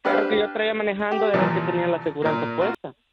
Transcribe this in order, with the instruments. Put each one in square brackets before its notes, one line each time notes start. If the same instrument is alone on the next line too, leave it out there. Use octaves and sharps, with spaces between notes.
[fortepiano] D4 G4 B4 C5 F5
G4
C2 A#2 E3 F3
A#2 A#3
F4 F#4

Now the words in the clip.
carro que yo traía manejando era el que tenía la aseguranza puesta.